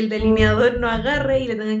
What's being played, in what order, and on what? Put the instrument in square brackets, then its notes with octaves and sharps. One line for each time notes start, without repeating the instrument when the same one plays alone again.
[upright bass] F2 [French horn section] A3
[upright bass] G2
A#2
D3
E3
C3
A#2